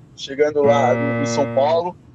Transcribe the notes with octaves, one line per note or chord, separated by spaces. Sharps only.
A#2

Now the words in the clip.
chegando lá em São Paulo,